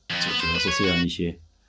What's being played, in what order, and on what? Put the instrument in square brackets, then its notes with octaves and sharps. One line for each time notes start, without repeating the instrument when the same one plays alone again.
[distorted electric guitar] F2
B3
C5
B4
C#5
F#4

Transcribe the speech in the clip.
主主要是这样一些。